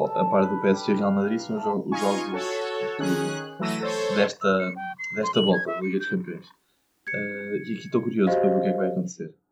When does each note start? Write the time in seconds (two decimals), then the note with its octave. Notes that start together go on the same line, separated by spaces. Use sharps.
0.04 A4 A5
0.43 B4
0.73 G3
1.01 F5
1.39 A#5
1.56 A3 A4
1.92 D#4 F4 G#5 C#6
2.32 F#4 A4 C#5
2.98 D#3 C#4 G#4 F#6
3.59 E3 F#3 A3 E6 A#6 D#7
3.81 A4 C5 C#5
4.41 E6
4.59 C#7
4.76 G5
4.99 C7
5.23 C6
5.35 F#7
5.53 G#6
5.67 E5
5.83 C#7
6.00 G6
7.07 G#6 C#7
8.27 F#4 G4 C5 D#5 F5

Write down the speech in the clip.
a par do PSG Real Madrid, são os jogos do, desta, desta volta da Liga dos Campeões. Uh, e aqui estou curioso para ver o que é que vai acontecer.